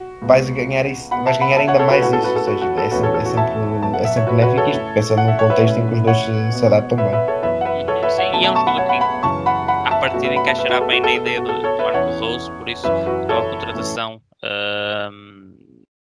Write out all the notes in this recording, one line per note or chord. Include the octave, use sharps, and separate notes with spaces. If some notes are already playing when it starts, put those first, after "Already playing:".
Already playing: F#4
C#2 B2 B3
B2 B3 F#5 B5
E5 A5
F#5 B5
E5 A5
C#5 F#5
A4 C#5
F#4 B4
A2 A3 C#4 F#4 B4
A4
F#4 B4
A4
F#4
F#4
A4
E2 E3 A3 C#4 F#4 B4
A4 C#5
A4
F#4
E5 A5
F#2 F#3 B3 A5
F#5
E5
C#5
F#4 B4
F#4 B4
A4 C#5
A2 A3 C#4
F#5
E5
C#5
B4 E5
A2 A3 C#4
C#5 F#5
B2 B3
B4 E5
B4 E5
A4 C#5
F#2 E3 B3 B4 E5
F#5
B4 E5
A4 C#5
B4 E5
C#5 F#5
B2 F#3 A3 C#4 E5 A5
E5 A5
A5 C#6
F#5 B5
C#5 F#5
F#5 B5
F#5 B5
F#2 C#3 E3 C#4 A5 C#6
F#5 B5
F#5 B5
E5 A5
B2 A3 C#4 F#4
B4 E5
F#5 B5
E5 A5
B4 E5
F#4 B4
A4
F#4
B2 B3 A4
A4
A4
F#4
A4
A4 C#5
B4 E5
E2 E3 C#4 C#5 F#5
F#2 E3 C#4 B4 E5
F#4 B4
A4 C#5
A2 E3 C#4